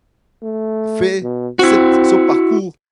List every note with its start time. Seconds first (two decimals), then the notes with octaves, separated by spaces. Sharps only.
0.42 A3
1.22 B2
1.59 C4 E4 F#4